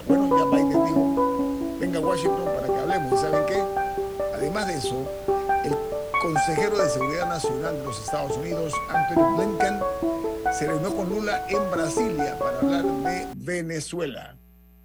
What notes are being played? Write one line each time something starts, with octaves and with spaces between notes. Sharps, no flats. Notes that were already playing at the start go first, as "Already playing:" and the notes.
C#4
B4
C#4
E4
C#4
B4
C#4
E4
C#4
B4
G4
D5
G4
G5
G4
D5
G4
G5
G4
D5
G4
G5
G4
D5
G4
G5
A4
D5
C#6
G5
A4
D5
C#6
G5
A4
D5
C#6
G5
A4
D5
C#6
G5
E4
A4
F#5
C#5
E4
A4
F#5
C#5
E4
A4
F#5
C#5
E4
A4
F#5
C#5
C#4
G4
F#5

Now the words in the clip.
Bueno, ya Biden dijo, venga a Washington para que hablemos. ¿Y saben qué? Además de eso, el consejero de Seguridad Nacional de los Estados Unidos, Anthony Blinken, se reunió con Lula en Brasilia para hablar de Venezuela.